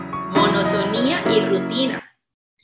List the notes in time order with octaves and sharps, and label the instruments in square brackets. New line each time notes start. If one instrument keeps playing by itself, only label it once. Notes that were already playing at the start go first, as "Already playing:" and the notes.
Already playing: [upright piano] E2 C#3 F#3 E4 D#6
C#6
E2 C#3 F#3 C#4 E4 B5
D#5
C#5
C#3 F#3 A#3 E4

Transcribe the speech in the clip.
Monotonía y rutina.